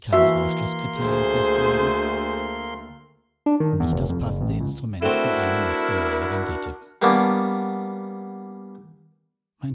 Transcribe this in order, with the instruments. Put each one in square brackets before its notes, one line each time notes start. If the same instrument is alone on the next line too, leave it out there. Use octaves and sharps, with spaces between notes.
[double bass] E3 [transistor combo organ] A#3 C6 [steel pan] F#4 E5
[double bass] D2 A3 [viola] G#4 C5
[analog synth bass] D4
D#3
E2
F1
F2
F#1
A1
C#2
[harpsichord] A3 C4 [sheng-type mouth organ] D4 F#4 F#5 [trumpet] E4 [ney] A#4
[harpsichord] G3 A#3 B3 C#4 D4